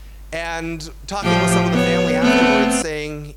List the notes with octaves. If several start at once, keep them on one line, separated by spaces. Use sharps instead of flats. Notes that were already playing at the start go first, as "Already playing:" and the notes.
A2 F3 G4
B3 C#5
A3 B3 C4